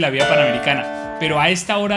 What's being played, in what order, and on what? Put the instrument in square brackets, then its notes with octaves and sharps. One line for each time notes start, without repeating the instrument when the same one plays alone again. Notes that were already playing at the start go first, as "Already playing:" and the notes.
[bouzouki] A3 D4 F5 F#5